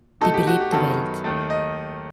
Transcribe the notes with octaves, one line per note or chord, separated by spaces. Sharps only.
B2 A3 D#4 A4
G4
F#4
G4
F#2 D#3 F#3 B3 A4
D#2 D#3 A3
D#5